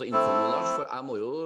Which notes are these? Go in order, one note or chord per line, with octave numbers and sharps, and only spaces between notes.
A3 C4 E4 A4
A4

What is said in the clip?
av info nå, Lars. For jeg må jo